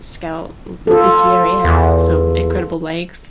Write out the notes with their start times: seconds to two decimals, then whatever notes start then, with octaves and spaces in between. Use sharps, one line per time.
0.87 F4 A4
1.65 E2